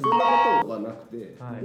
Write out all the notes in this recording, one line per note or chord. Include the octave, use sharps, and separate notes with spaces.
C#6
A#5
F5
G#5